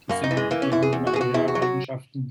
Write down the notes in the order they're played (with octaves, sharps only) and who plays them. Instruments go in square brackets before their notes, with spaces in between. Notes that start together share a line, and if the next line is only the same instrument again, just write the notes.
[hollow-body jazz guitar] F#2 A#3
D#4
E3
G#3
E3 A#3
C#4
F#2 E4
G#4
E2
F#4
B2 G#4
F#4
E2 E4
F#4
F#3
F#4